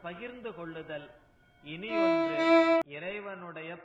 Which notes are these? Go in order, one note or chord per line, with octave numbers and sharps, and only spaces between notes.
E4
E4